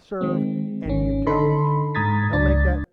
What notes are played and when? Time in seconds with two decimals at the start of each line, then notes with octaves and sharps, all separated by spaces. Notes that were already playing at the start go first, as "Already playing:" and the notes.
0.21 D#3 G#3 C4
0.85 G#1 D#3 C#4
1.27 D3 D#4 A4 B5 C6
1.95 G#2 A#5 D#6 G#6 A6 B6
2.33 C#2 D4 D5 A6